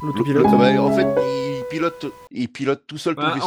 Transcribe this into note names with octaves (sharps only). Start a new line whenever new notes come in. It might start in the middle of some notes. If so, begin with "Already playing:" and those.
Already playing: B5
C#2 C#3 G#3 G#5
E5
C#5
B4